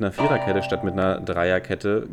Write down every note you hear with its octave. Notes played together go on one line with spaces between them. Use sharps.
C3 D5 A#5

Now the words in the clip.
einer Viererkette statt mit einer Dreierkette